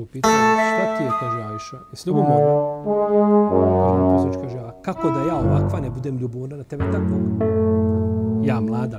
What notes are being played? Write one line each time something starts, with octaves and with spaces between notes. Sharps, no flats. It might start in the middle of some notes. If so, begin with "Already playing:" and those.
A3 A4
E5
D#6
D3
G#3
F#2
E4
G1
F#2 A2
A3